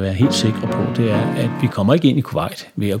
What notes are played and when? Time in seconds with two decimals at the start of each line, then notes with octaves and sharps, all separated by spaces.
0.22 G2 D3 F#3 A#3
0.66 B2 F#3 A#3
1.12 C#3 F3 A#3 D#4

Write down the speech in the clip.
være helt sikre på, det er, at vi kommer ikke ind i Kuwait ved at